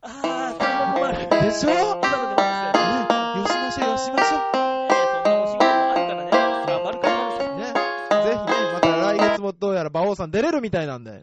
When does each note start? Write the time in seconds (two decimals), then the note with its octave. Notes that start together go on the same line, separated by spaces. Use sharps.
0.24 E3
0.60 G3 A#3 C#4 G4
0.96 F3
1.31 G#3 E4 G#4
1.68 F3
2.03 C4 G4
2.38 G3
2.74 A#3 F4 G#4
3.10 A#3
3.45 F4 G#4
3.82 C4
4.18 G4 A#4
4.54 C4
4.90 G4 C5
5.25 G#3
5.60 C4 E4 G4
5.96 F3
6.32 A#3 E4 G4 C5
6.68 F3
7.04 A#3 F4 A#4 C#5
7.40 C#4
7.75 F4 G#4 C#5
8.11 G#3
8.47 E4 G#4 C5
8.83 E3
9.19 G#3 E4 A#4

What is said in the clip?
あー、それも困る。でしょ？今のでマックスだよ、今の。ねね、よしましょうよしましょう。えそんなお仕事もあるからね。うん頑張る頑張るっつって。ね。ぜひね、また来月もどうやら馬王さん出れるみたいなんで。